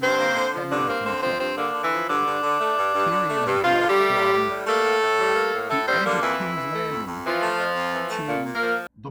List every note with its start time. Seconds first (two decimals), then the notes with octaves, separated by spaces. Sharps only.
0.02 G2 C4 C5
0.19 A#3
0.36 D3
0.54 F3
0.71 G2 D3 D4
0.88 A#3 C4
1.05 D3 C4
1.22 F3 C4
1.40 G2 C4
1.57 D3 A#3 D4
1.74 D3
1.83 E3 E4
1.92 F3
2.08 G2 D3 D4
2.26 G2
2.43 D3
2.60 A3
2.77 G2
2.95 G2
3.11 D3
3.29 A3
3.46 G2
3.63 G2 F3 F4
3.80 D3
3.89 G3 G4
3.98 A3
4.15 A2
4.32 A2
4.50 G3
4.67 A3 A#3 A4
4.84 A2
5.01 A2
5.18 G3
5.35 A#3
5.53 A2
5.69 A2 A3 A4
5.87 G3 C4 C5
6.05 D3 A#3 D4
6.21 F2 E3 E4
6.38 F2
6.55 E3
6.73 A3
6.90 F2
7.07 F2
7.25 E3 F3 F4
7.42 A3
7.59 F2
7.76 F2
7.94 E3
8.11 A3
8.28 A#2
8.45 A#2
8.54 A#3 A#4
8.62 F3